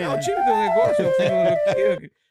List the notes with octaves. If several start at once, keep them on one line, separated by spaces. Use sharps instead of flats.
E5
F5
G5
A5
E5
D5
C5
E5
D5
C5